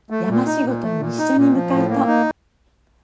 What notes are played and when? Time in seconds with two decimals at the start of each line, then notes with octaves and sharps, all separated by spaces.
0.10 A3
0.29 A#2
0.47 D#4
0.65 A#2
0.83 A3
1.00 A#2
1.18 D#4
1.36 A#2
1.54 F3
1.72 A2
1.89 A#3
2.07 D#4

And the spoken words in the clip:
山仕事に一緒に向かうと。